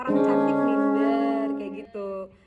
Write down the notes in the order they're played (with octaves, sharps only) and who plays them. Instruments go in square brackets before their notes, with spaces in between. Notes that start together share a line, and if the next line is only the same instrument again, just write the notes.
[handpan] G#3 D4 C5 [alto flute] C#4